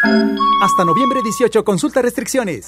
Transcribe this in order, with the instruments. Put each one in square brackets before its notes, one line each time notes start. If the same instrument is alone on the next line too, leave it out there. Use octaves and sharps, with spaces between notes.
[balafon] G#3 A3 C#4 G4 E5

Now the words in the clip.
Hasta noviembre 18, consulta restricciones.